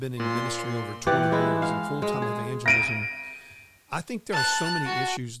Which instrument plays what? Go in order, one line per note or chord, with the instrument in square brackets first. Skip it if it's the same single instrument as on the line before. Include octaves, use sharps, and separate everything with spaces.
[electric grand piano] A#2 [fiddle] C6
[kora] E3 G4 D5 F#5
G#3 E4
F5
G#3
G#4
[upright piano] A#6 D7 D#7
[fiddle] A5 F#6
F#4